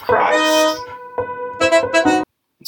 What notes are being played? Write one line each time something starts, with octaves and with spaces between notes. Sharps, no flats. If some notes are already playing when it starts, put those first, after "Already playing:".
B4
D#4 D#5
B4
E4 C5 E5
E4 E5
B4
E4 E5
D#4 F#4 F#5